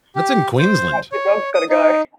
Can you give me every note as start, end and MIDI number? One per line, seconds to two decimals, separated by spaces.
0.16 0.48 67
0.59 0.99 72
1.12 1.50 73
1.54 1.65 87
1.70 2.01 63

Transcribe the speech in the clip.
That's in Queensland. The dog's got to go